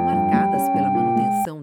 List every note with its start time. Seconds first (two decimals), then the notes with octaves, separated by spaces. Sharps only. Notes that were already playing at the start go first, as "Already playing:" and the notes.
Already playing: F2 G5
0.13 G2
0.33 G3
0.54 C#4
0.74 G2
0.95 A#2
1.15 G#3